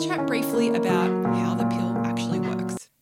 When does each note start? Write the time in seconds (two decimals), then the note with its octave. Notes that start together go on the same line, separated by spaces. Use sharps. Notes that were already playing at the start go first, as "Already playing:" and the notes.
Already playing: D#3 E4
0.18 C#4
0.53 A#3
0.89 F#3
1.25 A#2
1.60 A#2
1.96 A#2
2.31 F#3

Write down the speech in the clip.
chat briefly about how the pill actually works.